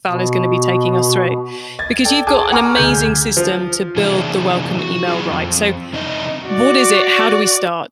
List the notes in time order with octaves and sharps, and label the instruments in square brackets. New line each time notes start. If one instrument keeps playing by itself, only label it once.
[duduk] B2
[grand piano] G#6 A6
A4 D5 G5
G#4 G#5 A5 D6 D#6 G#6
F#5 G#5 A#5 C#6 D6 F6
D2 G#4 G6 G#6
[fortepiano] F3
[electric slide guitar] C3 E3 D4 D#4 G#4
F#4
E3 F#3 F4 G#4
F2
F2 C3 D4 D#4 F4 D#5
[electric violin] F#4 D5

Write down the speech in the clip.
Val is going to be taking us through because you've got an amazing system to build the welcome email right. So what is it? How do we start?